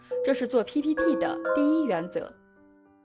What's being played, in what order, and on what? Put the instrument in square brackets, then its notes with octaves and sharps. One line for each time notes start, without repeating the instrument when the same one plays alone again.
[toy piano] B4
[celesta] E4 C#6 G#6 [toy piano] A4 A#4 C5
[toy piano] C5 D#5 D#6 [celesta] C6 F6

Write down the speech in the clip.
这是做 PPT 的第一原则。